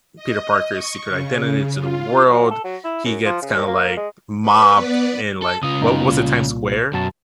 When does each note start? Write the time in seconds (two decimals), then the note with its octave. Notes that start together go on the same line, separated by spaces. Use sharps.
0.16 D#5
0.74 C#6
1.09 C#3
1.77 F4
2.30 F#3
2.51 A4
2.64 F#3
2.84 E4
3.05 F#2
3.26 F3
3.42 C#3
3.55 D#2
3.67 A#3
3.97 G#3
4.42 B4
4.74 B3 B4 D5
5.42 A4
5.63 C#3 F4 D#6
5.81 F#2 B3 D#4
6.07 C2 A#2
6.93 F#2 B2 F#4 A5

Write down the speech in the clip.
Peter Parker's secret identity to the world. He gets kind of like mobbed in like what was it Times Square?